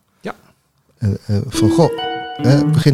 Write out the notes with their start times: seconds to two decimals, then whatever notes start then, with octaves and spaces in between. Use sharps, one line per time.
1.54 E4
1.83 A#4
1.98 F#5
2.39 D3
2.63 D#3